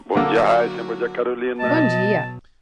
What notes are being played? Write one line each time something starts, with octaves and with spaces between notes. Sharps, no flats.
D3 F#3 A#3 F#4 A4
B2 F#3 D#5 A5